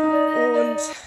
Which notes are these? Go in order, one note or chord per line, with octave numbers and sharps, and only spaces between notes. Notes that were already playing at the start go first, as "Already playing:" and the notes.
Already playing: D#4
D5
D#5
D5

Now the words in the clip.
und